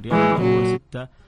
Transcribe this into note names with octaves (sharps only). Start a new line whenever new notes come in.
E3 G#3
A#2 F#3